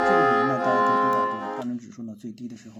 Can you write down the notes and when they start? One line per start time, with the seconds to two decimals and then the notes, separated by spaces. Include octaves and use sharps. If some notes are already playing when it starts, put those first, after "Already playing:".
Already playing: C4 F4 G#4
0.58 G#3 C4 F4
1.40 C4 D#4 G#4